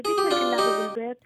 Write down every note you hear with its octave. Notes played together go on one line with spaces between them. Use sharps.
G#4
G4
D4 F4
D#4 G4